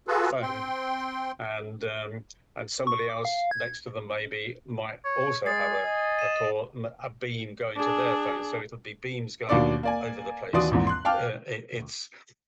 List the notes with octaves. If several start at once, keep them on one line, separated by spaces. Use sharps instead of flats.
F4 F#4 G#4 A4 B4
C4 G5 C6
C#6
D6
F5
G#6
C#5
G#3 G#5 D#6 A6 C7
D#5
D#7 E7
D4 G#4
D#2 B2 A#3 D4 D5 D6
A#3 D5 G#5
D#2 E3 F#4 D5 C6 D#6
A#1 E2 G#2
C6 F#6
F5 G5 A5 D6 F6